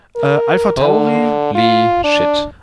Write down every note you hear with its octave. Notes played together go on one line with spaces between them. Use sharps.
A#4
D3
F4
D4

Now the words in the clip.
Äh, Alpha Tauri, Holy shit.